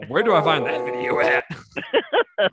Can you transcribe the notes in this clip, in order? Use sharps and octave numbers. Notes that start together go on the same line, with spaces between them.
A#3
F#3
G#3
A#2
B2